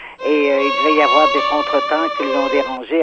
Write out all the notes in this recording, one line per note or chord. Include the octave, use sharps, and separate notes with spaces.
C5
C#5
C#5
D5
C5